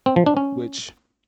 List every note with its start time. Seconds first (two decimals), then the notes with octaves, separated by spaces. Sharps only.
0.06 C4
0.16 F3
0.26 D4
0.37 C#4